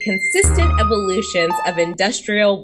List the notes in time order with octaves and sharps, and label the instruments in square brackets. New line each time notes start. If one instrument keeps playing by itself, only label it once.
[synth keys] C7
D#2
D#6
A5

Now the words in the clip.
consistent evolutions of industrial